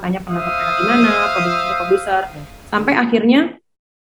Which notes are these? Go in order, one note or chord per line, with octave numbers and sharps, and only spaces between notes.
C5 E5 F5 D#6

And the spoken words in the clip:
tanya pendapat mereka gimana produser-produser. Hmm. sampai akhirnya